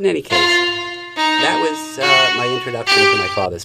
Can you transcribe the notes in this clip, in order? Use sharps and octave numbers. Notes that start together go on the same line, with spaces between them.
F4
D#4
F#4
G4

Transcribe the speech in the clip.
in any case, that was uh, my introduction to my father's